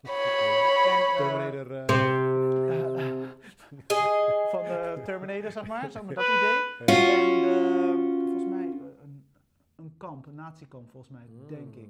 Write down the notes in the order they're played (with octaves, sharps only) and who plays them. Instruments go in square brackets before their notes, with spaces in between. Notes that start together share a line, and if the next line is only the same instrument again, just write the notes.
[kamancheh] C#5 B5
[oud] C3 C4
[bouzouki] G#4 D#5
[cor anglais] B4
[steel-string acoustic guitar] C#4 F4 F#4